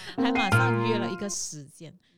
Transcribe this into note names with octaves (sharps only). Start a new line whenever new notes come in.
A#3 C4
G5 C7 D#7
A#2 F6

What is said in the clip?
还马上约了一个时间